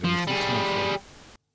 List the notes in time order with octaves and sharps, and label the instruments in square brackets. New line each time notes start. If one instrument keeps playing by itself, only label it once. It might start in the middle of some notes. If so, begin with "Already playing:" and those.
[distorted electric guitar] F3
G3 G#4